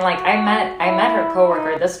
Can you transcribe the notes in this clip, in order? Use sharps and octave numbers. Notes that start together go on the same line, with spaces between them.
F#4
E4
E4
D#4